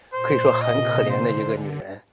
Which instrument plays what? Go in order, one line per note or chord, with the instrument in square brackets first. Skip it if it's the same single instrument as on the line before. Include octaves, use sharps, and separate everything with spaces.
[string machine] A#2 [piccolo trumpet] C5
[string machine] C3 [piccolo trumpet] D#5
[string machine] D3 [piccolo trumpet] C5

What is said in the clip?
可以说很可怜的一个女人。